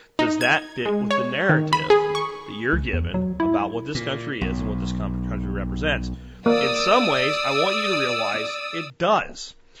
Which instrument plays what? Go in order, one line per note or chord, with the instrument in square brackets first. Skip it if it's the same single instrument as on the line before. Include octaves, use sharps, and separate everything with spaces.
[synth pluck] D#4
G#6
G#3
C#5
D#3
B5
G#4
C#6
[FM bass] C#2
E2
F#3
E4
[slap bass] A#2
B1
[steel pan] A#3 [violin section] D5 D#6 E6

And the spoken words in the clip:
Does that fit with the narrative that you're given about what this country is and what this country represents? In some ways, I want you to realize it does.